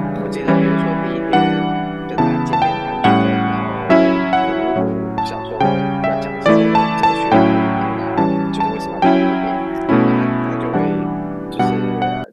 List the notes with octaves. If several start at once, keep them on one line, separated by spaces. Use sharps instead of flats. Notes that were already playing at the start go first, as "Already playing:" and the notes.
Already playing: C#3 E3 G3 D4
E3 G3 C#4 E4
E3 G3 D4 F#5
C#3 E3 B3 E4 A5
A5
G5
A2 G3 C#4 F#5
F#3 C#4 E4 E5
F#5
A2 F#3 C#4
A5
C#3 G3 C#4 G5
E5
E3 A3 E4 D5
A5
A5
A2 F#3 C#4 E4 G5
E3 G3 C#4 A5
A5
F#3 C#4 E4 G5
B2 A3 C#4 E4
E3 G3 D4 F#5
B2 G3 D4 F#5
F#5